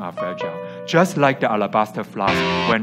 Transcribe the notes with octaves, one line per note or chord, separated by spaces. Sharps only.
D#5 C#6
B4 D5
F2 C4 E4 G4